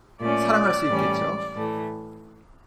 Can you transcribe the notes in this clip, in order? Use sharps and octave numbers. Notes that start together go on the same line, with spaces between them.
A#2 A3 C#4 D5
A2 E3 G3 C#4
A2 E3 A3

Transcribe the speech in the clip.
사랑할 수 있겠죠.